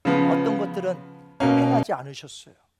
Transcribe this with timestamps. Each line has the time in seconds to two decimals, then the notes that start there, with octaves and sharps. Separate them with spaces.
0.05 C#3 F3 B3
1.40 B2 A#3 C#4